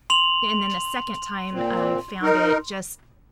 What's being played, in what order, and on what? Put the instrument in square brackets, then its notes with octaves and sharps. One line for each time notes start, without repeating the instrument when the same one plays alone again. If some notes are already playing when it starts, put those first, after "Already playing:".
[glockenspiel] C6 F7 F#7
[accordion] A#2 C4
D#4 A#4